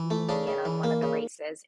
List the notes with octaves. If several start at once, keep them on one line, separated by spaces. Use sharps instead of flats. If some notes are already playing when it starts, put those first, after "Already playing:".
Already playing: E3
A3
C#3 D4
C#3
E3
A#3
C#3